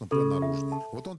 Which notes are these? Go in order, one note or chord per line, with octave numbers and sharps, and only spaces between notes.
C#3 A4
E5
A5